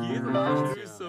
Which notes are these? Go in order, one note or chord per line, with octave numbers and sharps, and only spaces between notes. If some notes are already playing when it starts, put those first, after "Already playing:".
Already playing: A#2
C3
C3
D5
D3 C5